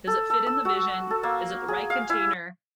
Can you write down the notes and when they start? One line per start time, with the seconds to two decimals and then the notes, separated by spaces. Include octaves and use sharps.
0.07 A4
0.30 A4
0.47 E6
0.65 F#4
1.10 A4
1.23 A#3
1.68 G#4
1.90 F5
2.09 E4